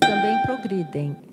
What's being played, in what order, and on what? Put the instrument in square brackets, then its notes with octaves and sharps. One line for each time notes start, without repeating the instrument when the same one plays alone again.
[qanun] G5